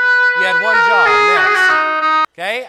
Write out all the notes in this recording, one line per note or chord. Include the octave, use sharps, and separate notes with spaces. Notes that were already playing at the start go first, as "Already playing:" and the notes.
Already playing: B4
A#4
G#4
F#4
G#4
F#4
D#4
D#4